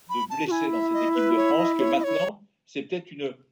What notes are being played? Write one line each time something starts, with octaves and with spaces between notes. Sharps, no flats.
B5
A5
F#4
E4 G#5
E5
D#5
B4
C#5
D#5
C#5
D#5
E4 C#5